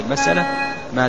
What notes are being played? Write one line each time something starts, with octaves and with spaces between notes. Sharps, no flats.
C#4 G#5